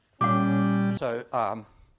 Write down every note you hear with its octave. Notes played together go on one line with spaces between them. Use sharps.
A#2 G3 C#4 F#5 D6